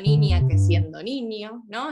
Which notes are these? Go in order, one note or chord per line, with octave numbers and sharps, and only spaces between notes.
D3
D3
E2
C3
G2